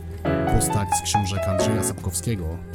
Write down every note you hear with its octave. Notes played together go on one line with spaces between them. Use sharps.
F#2 C#3 E3 E5
F#5
A5
G#5
G#5
E5
D#5
B2 A3 C#4 C#5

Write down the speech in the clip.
Postać z książek Andrzeja Sapkowskiego